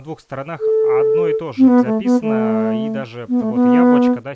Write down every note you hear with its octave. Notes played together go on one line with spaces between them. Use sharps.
A4
C4
B3
A3
B3
A3
B3
A3
B3